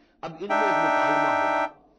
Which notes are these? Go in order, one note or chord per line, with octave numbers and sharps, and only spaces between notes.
D4 D#4 E5 G5